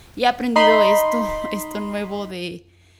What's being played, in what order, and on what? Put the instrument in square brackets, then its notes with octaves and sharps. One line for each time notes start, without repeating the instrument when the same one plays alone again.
[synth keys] D#4 B5 C6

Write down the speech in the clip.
he aprendido esto, esto nuevo de,